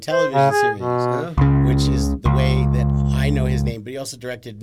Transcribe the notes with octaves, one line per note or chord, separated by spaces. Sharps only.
C5
C#3
G#4
B2
C#2 C#3
C#2